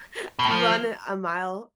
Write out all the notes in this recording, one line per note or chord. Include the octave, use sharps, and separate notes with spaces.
B2
A2
F3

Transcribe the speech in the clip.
run a mile.